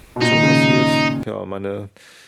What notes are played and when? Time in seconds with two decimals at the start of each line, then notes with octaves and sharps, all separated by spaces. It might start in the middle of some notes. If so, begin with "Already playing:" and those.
0.16 B2
0.21 A#2 D#4
0.32 D#3
0.43 C#3